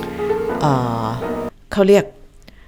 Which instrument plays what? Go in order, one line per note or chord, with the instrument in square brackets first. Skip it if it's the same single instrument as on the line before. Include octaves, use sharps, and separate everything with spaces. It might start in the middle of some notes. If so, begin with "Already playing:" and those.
Already playing: [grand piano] D#2 C#3 F3 [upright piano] A4
[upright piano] G#4
A4
A#4
[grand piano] C2 C3 F3 A#3 [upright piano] B4
[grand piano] A#1 A#2 F#3 B3 D#4 [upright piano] A#4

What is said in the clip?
เอเขาเรียก